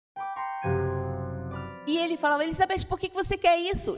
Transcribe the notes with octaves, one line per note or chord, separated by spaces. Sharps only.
G5 B5 D6
G5 A#5 C6 C#6
F#1 F#2 C3 F3 G#6 D#7
D5 B5 F6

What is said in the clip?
E ele falava, Elizabeth, por que você quer isso?